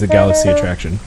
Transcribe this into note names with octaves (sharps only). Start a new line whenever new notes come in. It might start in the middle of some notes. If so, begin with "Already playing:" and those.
D#4
D#4
D4